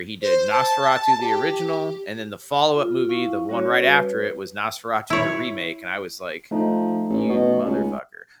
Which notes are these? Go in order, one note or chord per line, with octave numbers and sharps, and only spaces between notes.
C5
A5
G4
F4
E4 F5 C#6
G3 C#4 F#4 C#5
B4
E4 C#5
F3 A3 D#4
A1
B2
C#2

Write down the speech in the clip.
He did Nosferatu the original and then the follow-up movie, the one right after it was Nosferatu the remake and I was like you motherfucker.